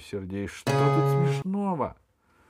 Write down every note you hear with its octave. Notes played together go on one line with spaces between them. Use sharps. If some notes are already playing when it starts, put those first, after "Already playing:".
C#3 G#4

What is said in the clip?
Сергей, что тут смешного?